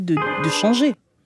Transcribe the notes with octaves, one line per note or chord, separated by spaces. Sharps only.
D4 G#4 B4 C5